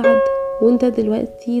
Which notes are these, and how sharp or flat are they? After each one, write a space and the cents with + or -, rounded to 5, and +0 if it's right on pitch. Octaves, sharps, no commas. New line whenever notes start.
C#5 -40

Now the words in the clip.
عدى وأنت دلوقتي